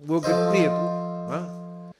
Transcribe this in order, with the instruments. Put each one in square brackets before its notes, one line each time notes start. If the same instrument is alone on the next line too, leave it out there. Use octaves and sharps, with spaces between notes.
[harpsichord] F3 A4 C5 D#5